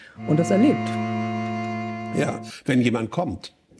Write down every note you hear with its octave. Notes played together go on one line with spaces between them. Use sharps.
A2 F4